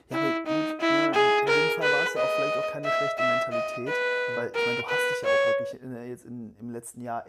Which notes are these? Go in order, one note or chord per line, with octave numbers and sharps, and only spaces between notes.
E4
D#4
E4
G#4
A#4
B4
D#5
E5
E5
D#5
B4
A#4
B4
C#5